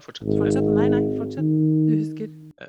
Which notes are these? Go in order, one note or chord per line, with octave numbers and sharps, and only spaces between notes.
G#1
D#3